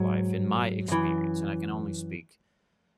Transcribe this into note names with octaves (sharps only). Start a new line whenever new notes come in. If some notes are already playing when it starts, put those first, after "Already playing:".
Already playing: G#2 F#3
F#2 E3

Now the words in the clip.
life, in my experience, and I can only speak